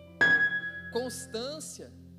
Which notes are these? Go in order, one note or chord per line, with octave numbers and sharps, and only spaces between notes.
G#6